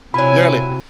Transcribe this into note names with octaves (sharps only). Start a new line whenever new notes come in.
C3 F#3 E4 F4 G#5 B5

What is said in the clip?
llégale.